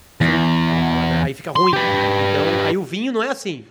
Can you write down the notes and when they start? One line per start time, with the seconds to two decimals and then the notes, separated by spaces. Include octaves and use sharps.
0.21 E2
1.56 C6
1.73 G4 B4